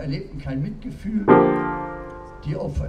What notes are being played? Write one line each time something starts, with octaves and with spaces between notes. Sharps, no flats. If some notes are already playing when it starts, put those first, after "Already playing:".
D3 F3 A#3 G4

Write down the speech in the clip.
erlebten kein Mitgefühl, die Opfer